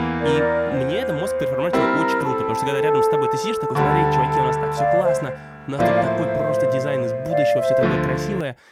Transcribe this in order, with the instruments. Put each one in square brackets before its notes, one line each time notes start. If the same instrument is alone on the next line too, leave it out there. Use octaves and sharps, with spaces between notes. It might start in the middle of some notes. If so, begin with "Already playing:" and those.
Already playing: [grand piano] E2 E3 A#3
[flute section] A#4 D5
C5
[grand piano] G3 C4 E4 [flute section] A#4
[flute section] A4
[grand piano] D2 D3 G3 [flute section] A4
[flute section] D5 F5
C5 E5
[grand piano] A2 F3 A#3 [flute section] D5 F5
[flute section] F5
C5 E5
D5 F5
C5 E5
[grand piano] D2 D3 F3 A3